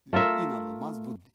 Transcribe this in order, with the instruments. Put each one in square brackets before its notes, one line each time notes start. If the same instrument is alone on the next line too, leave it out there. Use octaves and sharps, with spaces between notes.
[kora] A3 F4 A#4 E5